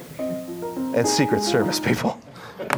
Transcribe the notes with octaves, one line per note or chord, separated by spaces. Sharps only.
C4 D#5
F3
A#4
C4
D#4 G#4
G#3
F4
D#4